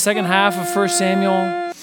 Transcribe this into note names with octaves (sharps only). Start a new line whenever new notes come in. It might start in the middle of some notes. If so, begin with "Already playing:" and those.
F#4
F4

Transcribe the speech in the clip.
second half of 1 Samuel,